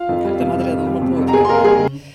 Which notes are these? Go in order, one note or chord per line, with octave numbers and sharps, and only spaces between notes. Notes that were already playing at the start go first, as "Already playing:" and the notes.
Already playing: F4 F5
F2
G3
C3
F2
F2
G3
C3
F2
A#5
C3 G#4 G#5
C6
A#3 A#4 A#5
G3 G#4 G#5